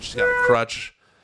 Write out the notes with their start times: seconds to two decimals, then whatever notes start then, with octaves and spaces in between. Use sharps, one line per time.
0.15 B4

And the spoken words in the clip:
She's got a crutch,